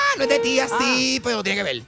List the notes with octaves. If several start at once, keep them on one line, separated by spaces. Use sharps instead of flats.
A#4